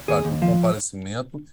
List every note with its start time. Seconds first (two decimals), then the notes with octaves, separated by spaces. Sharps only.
0.08 D#2 G#4
0.25 D#2
0.42 F3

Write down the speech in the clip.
claro que o comparecimento